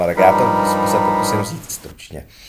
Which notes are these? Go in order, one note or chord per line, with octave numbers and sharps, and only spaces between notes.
G2 F3 G3 D#4 A#4 B5